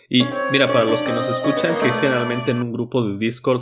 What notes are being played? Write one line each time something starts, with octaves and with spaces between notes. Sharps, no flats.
C#4
C4 C#5
C#4 D5
D4
C4 D#5
C#4 D#5
B3
A#3
A3 D5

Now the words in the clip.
Y mira, para los que nos escuchan, que es generalmente en un grupo de Discord,